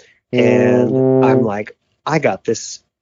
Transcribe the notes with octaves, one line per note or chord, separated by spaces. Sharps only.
B2
C3